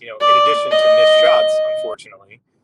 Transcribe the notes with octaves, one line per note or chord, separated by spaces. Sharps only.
D5
D#5